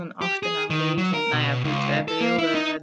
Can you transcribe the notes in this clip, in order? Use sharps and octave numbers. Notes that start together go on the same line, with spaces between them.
G4
G#4
D#3
F#3
A#4
B2
C#2
A4
A#3
E4
D#4